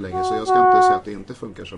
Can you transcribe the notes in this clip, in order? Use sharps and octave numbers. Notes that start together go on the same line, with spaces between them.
F#4
F#4